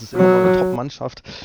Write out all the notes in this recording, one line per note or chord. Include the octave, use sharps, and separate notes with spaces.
F#3